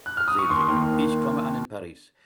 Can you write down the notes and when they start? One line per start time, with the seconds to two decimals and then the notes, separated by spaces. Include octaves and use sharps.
0.06 F#6
0.17 F6
0.28 D#6
0.39 C#6
0.50 D#2 C6
0.68 D#3 A#3